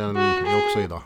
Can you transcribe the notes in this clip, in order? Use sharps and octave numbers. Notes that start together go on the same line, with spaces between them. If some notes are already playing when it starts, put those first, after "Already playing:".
F#4
G#4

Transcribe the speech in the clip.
den också idag.